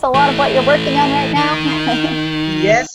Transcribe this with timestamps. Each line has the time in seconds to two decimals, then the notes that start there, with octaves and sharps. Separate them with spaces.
0.14 E3 A3
1.36 D#3